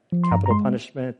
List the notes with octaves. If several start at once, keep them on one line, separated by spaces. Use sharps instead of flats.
F3
C6
G2 A#5
A#5
G#3 C6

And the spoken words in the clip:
capital punishment.